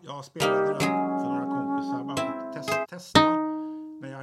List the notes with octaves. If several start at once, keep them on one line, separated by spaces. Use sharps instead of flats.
G3 A#3 D#4 G4
F#3 G#3 C#4 G#4
C4 E4
G#4 C5 E5
D#4